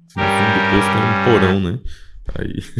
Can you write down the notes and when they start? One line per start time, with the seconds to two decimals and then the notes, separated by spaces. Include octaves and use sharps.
0.17 G2 G3 C#4 G4 A#4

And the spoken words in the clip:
No fundo do poço tem um porão, né? Aí